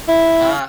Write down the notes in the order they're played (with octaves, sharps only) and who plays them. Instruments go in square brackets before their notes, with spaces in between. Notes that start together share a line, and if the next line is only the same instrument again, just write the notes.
[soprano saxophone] E4